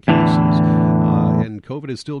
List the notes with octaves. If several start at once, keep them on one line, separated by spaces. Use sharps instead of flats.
E2 A2 D3 E3